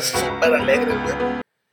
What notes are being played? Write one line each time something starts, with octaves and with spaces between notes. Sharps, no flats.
C#2 F#4
C#2
B3
C#2
B3
C#2
C#2
B3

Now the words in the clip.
súper alegre, güey.